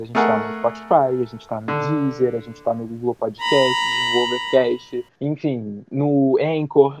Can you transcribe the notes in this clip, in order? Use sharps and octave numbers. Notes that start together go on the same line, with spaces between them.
A3 G#4 A#4 F#5
D3
A#5 B5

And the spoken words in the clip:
A gente tá no Spotify, a gente tá no Deezer, a gente tá no Google Podcasts, no Overcast, enfim, no Anchor.